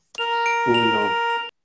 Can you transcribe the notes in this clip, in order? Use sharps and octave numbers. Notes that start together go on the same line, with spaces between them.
A#4 F7
D7
F7
F7
F7